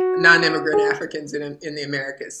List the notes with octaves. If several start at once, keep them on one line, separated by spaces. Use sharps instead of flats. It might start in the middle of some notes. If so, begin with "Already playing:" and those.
Already playing: F#4
G#4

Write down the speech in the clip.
non-immigrant Africans in, in the Americas.